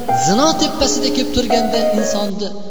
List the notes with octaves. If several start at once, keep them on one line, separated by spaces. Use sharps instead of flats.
F5 G5
D4 F4 G#4
E5 F#5
D#5 F5
C#5 D#5